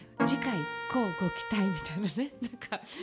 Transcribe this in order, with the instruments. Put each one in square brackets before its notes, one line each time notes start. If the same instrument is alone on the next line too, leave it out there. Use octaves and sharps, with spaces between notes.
[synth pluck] E3 A#3 C#4 [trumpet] A#4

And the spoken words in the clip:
次回こうご期待みたいなね なんか